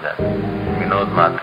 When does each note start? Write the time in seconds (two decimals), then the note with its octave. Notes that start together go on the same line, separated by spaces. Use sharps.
0.19 A1 G#2 D#3 G3 D#5
0.43 F5
0.67 A1 G#2 D#3 G3 F#5
1.14 C3 F3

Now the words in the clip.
जाती, विनोद मात्र